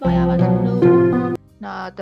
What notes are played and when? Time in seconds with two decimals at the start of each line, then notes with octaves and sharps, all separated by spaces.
0.05 C2 F3
0.39 B2 F#3
0.82 A2 C3 F3 F4
1.13 B3